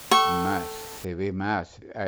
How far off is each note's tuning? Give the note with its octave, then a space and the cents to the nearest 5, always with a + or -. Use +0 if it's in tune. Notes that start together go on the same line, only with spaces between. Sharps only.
A4 +5 G5 -40 C#6 -15